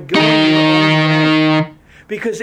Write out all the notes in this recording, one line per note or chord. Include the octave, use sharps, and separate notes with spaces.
D#3 D#4